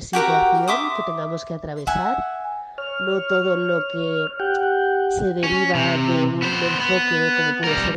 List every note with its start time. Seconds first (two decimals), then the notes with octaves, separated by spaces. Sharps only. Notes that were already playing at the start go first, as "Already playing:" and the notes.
0.13 F#4 G4 A#4 F#5
0.68 E5 C6 D6 D#6
1.87 E5 F#5 G#5
2.78 C#5 F6
4.40 G4 F#5 G5
5.43 C#4
5.75 C3
6.42 B3 C5
6.80 B3
7.64 G3 A#4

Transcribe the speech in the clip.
situación que tengamos que atravesar. No todo lo que se deriva de un enfoque como puede ser